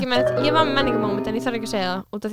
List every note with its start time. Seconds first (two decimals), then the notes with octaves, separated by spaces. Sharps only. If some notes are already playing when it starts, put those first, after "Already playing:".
0.15 B2 D#5
0.27 D5
0.36 B3 D#4 G#4 B4
0.48 B4
0.58 B2 D5
0.80 B3 D#4 G#4 C5
1.02 C3